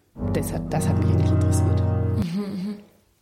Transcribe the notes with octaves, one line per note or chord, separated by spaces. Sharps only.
G1 E2
F#2 A#2 D#3